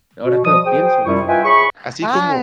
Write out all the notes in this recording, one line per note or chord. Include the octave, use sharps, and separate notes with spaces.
B2
F3 G3 D#5 D#6
G#4 C5 G5
F#2 C3 G3 E4 F4 C#6
F4 B4 D#5 E5 G5 G#5
G#4 C#5 B5 C#6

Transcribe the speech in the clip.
ahora que lo pienso. Así Ah.